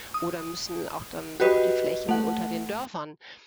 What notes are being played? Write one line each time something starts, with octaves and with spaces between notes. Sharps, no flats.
D#6
F#4 G4 B4 D#5
A3 F#5